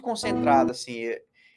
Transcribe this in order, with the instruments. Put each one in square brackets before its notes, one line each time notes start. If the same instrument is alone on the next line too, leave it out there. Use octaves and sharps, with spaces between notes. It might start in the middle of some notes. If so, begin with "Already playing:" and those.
[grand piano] A2 B3
A2